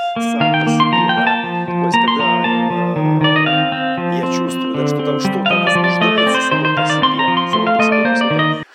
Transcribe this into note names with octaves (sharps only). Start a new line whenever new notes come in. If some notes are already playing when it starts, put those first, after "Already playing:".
Already playing: F5
A#3
D#3 F5
G5
A#3
C6
F3 A#5
G5
A#3
A5
F3
F3
A#3 A#5
C6
F3 A#5
A#3 A5
F3
D#3
D#3 D5
D#5
C4 F5
C4
F3
C4
C4
D3
C4
G3
F5
F3 D#5
D5
F3
D5
A3 D#5
D5
C4
C5
D#3 C5
C5
D#3 F5
D5
C4 C6
A#5
F3
C6
A3 C6
F5
A3 D#5
D5
A#3 C5
D5
D#3
D#5